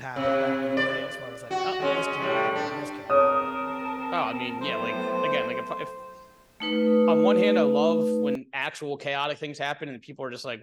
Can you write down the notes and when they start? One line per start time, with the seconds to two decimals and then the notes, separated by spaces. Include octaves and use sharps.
0.16 C3
0.77 D5
1.51 F#4
1.80 G#3 C#4
2.19 A2 G3
2.56 D4
3.10 C4 G#4 A#4 B4 C#5 A5 D#6
4.61 A2 F#3 B3 C5
6.60 A3 D#4 B4